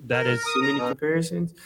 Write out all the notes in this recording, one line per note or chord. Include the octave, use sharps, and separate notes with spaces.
A#4
D#6
A#5
B2